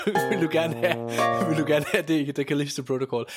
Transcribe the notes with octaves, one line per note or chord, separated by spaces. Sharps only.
C3 A#4 G#5 A6
A#2
C#5 D#5 F5 D6 A#6